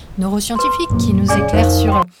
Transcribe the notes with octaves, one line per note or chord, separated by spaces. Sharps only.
B4 C6
A#1 F#2 A#3
C#3 D5 G#5 D6
F2 D#3 C5 F5
G5 C6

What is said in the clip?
neuroscientifique qui nous éclaire sur euh,